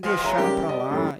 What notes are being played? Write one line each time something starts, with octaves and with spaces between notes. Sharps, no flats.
B2 F3 G#3
A2 C#3 F#3 E5 A#5
C#3 G3 G4 A#4
D5 D#5
F#2 A2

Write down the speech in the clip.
deixar para lá,